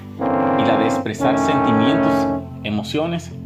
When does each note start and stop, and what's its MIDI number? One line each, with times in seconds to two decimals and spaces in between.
0.19 0.98 50
0.19 0.98 52
0.19 0.98 58
0.19 0.98 60
0.19 0.98 61
1.20 2.36 45
1.20 2.36 51
1.20 2.36 57
1.20 2.36 61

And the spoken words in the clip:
y la de expresar sentimientos, emociones,